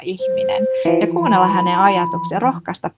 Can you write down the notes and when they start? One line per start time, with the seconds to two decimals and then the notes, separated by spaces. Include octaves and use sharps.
0.20 C5
0.85 E3 F3
1.22 B5